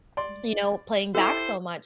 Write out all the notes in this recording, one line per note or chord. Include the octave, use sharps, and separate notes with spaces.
D5 C6
E4 G4 A4 C5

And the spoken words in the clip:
you know playing back so much.